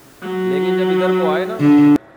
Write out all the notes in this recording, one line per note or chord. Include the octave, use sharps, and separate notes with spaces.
F#3
D3